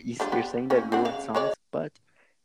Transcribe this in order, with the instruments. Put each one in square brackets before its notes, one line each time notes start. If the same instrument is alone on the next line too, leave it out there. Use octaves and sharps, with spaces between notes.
[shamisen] G3 D4 F4
B3 G4 C5
A#3 C4 C#4
C4 D4 F#5
C#3 F5
G#3 C#5 D5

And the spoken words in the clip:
you- You're saying that it ruined songs, but